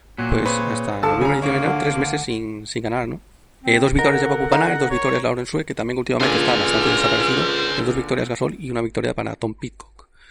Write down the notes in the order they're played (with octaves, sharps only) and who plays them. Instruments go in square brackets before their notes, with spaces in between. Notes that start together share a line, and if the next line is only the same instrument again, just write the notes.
[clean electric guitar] A#2 [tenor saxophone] F#3
[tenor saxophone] C#3 [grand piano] C4 B4 C#5
[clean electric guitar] D2 [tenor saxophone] F3 [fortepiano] A4 A5 [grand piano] E6
[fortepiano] C#3 [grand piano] G#5 A#5
[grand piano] G#1 C#5 [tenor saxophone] A#3
[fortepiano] D3
[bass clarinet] C4
[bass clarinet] D3 [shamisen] D#4 [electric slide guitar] A#4 [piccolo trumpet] F#5
[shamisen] D#4
[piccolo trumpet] C#5
[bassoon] C#2 [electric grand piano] A#2 D3 [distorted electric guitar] C5 G#5 [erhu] F6